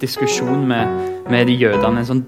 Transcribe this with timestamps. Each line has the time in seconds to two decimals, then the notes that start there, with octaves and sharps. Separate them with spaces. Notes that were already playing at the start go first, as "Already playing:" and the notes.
0.16 G#4
0.31 F#3
0.36 B3
0.47 F#4
0.78 F#2 F#4
1.26 F#3 B3
1.73 C#2 B4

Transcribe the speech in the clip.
diskusjon med, med de jødene. En sånn